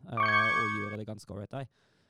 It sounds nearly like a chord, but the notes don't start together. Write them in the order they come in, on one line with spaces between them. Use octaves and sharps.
D6 C#6 G6 C#7 G#6